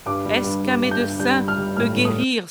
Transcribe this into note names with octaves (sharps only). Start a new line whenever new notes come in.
G2 D6
G3
G2
G2
G2
G6
G2
G3 G6
G3
F6
G3
A2 F6
A2
D#6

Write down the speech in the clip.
Est-ce qu'un médecin peut guérir